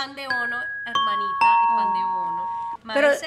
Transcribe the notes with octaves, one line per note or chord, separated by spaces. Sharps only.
G#6
C#6
A#5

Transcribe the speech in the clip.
pan de ono, hermanita, hay pan de ono. Pero-